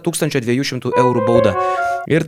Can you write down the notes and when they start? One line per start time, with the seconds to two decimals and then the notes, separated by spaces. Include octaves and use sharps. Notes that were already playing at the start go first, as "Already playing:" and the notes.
0.92 B4
1.16 C5
1.35 C#5
1.54 F#4
1.76 F5